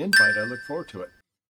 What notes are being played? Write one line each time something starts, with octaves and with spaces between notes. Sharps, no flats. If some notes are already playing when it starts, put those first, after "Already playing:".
G6 A6